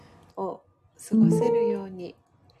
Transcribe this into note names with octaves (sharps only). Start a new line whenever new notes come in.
A3
E3
A4
A#4